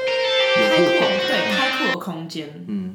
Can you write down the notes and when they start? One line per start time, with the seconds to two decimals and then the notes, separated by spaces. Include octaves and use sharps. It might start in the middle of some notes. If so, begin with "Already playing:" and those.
Already playing: C5
0.08 A#4
0.25 A4
0.40 G4
1.02 F#4
1.19 F#4
1.34 D#4
1.51 D4
1.66 C4